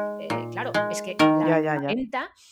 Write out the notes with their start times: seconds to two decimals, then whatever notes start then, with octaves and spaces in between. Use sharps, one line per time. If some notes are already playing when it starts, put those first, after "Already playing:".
Already playing: G#3
0.30 A#2
0.74 G#3
1.19 D#3 A#4